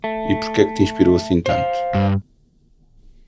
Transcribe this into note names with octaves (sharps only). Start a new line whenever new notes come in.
A3
C5 F5
G2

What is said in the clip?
e porque é que te inspirou assim tanto.